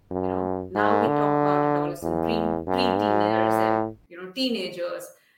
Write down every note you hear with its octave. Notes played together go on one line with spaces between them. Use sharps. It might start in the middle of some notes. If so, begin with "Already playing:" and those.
F#2
G#2
D3
E2
F#2
G#2
A2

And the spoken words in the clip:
You know, now we talk about adolescent, pre pre-teeners, and you know, teenagers.